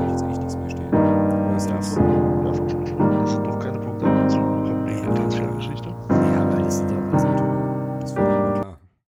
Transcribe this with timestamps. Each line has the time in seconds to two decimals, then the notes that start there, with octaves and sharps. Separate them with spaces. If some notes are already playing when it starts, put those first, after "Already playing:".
Already playing: F1 F2 C3
0.92 G2 D#3 A#3 D#4
1.96 F1 F2 D3 F3 G#3
2.99 G#2 D#3 G3 A#3
4.03 G#1 G#2 G3 C4 D#4
5.06 A#1 A#2 G#3
6.09 G2 D3 F3 C4 D#4
7.13 C3 D#3 G3 D4
8.16 G#2 G3 A#3 D4 G4